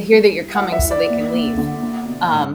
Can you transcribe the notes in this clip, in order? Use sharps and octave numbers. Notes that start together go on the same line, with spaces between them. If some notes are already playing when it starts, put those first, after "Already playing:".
Already playing: G3
G3
E4
F#5
E4
E5
E4
D5
A#3
A#3
D3
A#3
B2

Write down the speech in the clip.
hear that you're coming so they can leave. Um,